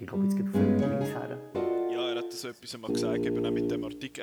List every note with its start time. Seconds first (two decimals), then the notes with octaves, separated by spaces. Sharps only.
0.14 G3
0.53 G2 G#3 B3 C#4 D#4
0.80 C#3 C#5
1.01 D#4 G#4
1.54 F4 F#4 A4 D5 D#5 F#5
2.88 A#1